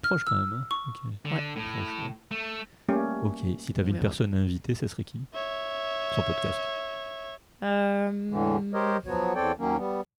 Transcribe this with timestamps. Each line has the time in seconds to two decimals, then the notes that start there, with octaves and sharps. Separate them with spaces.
0.04 F6
0.27 E6
0.71 C#6
1.25 D3
1.56 A2
2.31 A3
2.89 G3 A3 A#3 C#4 G4
5.34 C#5 E5
8.30 E2 A2 D3 E3
8.74 G4 A#4 C5 C#5 D#5
9.07 F3 F#3 B3 F#4 C#5
9.35 E2 C4 A4 C#5 D5 G5
9.59 D#2 D#3 F#3 A#3 C#4
9.77 G3 B3